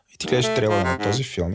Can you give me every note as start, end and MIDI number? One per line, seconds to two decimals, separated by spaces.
0.22 0.40 39
0.43 0.59 57
0.69 0.81 53
0.84 0.93 48
0.98 1.13 44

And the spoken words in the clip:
ти гледаш трейлера на този филм.